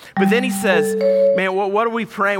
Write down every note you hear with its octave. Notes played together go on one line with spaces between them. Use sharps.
G3
A4
C#5